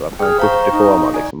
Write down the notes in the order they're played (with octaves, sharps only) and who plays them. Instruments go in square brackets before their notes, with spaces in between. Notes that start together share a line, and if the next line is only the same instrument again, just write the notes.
[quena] G#4 [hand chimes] G5 F6
[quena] C5 [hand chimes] F5 A#5 C#6
[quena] D#4
[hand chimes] D5 G#5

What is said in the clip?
Vad fan kort det får man liksom.